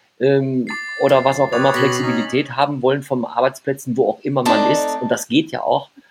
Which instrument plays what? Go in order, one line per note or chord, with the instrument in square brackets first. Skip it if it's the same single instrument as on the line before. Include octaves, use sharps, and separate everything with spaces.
[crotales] D6 A6 C7
[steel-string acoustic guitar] F2
[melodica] G4 B4 C#5 [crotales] D#6 A6 F7
[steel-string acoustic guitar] B2 [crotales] A#6 B6 F#7
[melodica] C#4 D#4 G#5
[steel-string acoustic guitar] A3 C4 D4 D#4 D5 A5